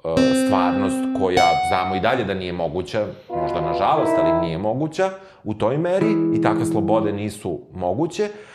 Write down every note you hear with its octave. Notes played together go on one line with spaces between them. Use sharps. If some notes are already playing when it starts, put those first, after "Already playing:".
C4
F#5
B2 F4 B4
D#3 E4
E3 G#3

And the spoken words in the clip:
stvarnost koja znamo i dalje da nije moguća, možda nažalost, ali nije moguća u toj meri i takve slobode nisu moguće.